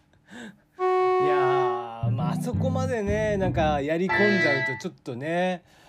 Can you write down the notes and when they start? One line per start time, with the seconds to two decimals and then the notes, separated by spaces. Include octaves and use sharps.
0.80 F#4
2.03 A#2 G3
2.20 D#3 F#3 B3
2.53 G2 E3 G3 A3
3.07 A1 D#2 A2
3.42 G1 B2 C#4 D4
3.54 C#2 A2 F#3
4.09 A#2 E4 F4 A5 A6 B6